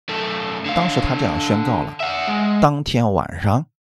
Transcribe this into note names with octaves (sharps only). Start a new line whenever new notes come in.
F#2 A3
D3 F5
E5 F#5
G#3